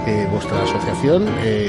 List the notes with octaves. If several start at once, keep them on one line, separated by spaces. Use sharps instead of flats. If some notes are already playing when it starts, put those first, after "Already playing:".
Already playing: F2 E3 G3 D4
C#5
F2 E3 G3 D4 A#4
D3 F3 A#3 C#4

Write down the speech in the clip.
vuestra asociación